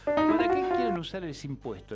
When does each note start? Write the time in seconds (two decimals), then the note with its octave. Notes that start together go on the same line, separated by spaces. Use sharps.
0.07 D4
0.17 D#4
0.29 E4
0.39 F4
0.50 F#4
0.71 F4